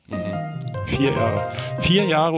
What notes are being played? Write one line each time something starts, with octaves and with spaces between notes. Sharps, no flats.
F3 D#5
D#3 F5
C3
A#2
G2 C5
F2
D#3 G4
A#4
G2 C5
D#5
A#2 F5
C3 D#5
D#3 C5
F3 A#4